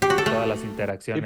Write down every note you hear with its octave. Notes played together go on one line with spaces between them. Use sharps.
G4
F#4
A4
A3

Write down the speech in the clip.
todas las Sí, interacciones.